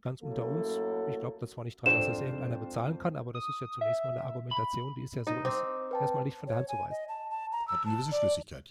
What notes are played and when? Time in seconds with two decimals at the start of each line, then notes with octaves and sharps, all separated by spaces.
0.23 F#2 A2 F#3 A#3 A4
1.86 F2 G#2 C4 D4 F4 C5 E7
3.35 D#6
3.81 E5
4.51 B5
5.27 D#4
5.45 C4 D6
5.91 B4 G5 A5
6.47 C#5
6.69 G#5
6.91 D#5
7.09 A5
7.30 A5
7.52 A#5
7.68 E6
7.86 A5
8.12 D5